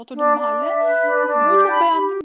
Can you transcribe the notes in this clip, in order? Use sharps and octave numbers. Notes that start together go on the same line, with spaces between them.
D4
D4
E5
B4
D4
D4
G4
B5
G4